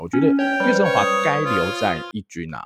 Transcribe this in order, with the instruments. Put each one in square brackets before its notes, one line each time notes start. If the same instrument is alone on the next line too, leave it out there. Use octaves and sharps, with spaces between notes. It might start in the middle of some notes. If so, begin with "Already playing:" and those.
[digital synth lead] C#4
[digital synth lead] C#5 [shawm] G5
[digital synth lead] G3 [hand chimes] B4 C5
[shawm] C#5
[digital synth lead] D#6
[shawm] F4